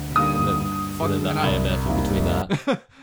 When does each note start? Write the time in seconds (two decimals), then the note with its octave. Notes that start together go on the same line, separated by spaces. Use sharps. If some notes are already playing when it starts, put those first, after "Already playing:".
Already playing: D2
0.16 D3 G3 A#3 D#4 D#6
0.59 G2
1.02 D3 G#3
1.44 C2
1.86 C3 G3 A#3 D#4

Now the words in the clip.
And, And then, fuck, and then the and, I- IMF in between that.